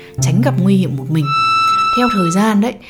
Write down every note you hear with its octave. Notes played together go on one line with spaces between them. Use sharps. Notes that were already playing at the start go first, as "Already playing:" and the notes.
C3
E6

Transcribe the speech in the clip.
tránh gặp nguy hiểm một mình theo thời gian đấy,